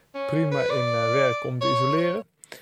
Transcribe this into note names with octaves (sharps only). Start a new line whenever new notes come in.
C#4
B4
D5
C#5
C#5